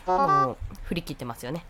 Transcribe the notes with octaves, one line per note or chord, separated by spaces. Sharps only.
F#3
C#4
G4